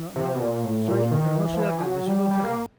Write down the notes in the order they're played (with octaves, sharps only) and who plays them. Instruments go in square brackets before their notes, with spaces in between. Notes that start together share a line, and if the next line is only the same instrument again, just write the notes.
[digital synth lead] C3
B2
A#2
A2
A#2
D#3
E3
F3
E3
F3
F#3
G3
G3
A#3